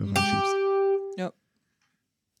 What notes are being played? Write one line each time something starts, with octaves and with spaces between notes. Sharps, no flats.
G4